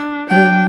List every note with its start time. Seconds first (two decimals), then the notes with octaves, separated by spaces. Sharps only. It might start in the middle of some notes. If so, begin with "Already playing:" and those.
Already playing: D4
0.30 D4 G5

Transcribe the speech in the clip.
euh,